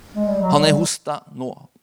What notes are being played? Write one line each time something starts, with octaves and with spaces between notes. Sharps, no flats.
G#3
G3
F#3
G3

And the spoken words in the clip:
Han er hos deg nå.